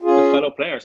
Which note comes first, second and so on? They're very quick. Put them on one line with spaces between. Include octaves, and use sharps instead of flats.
F4 G#4 C#4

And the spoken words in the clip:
with fellow players.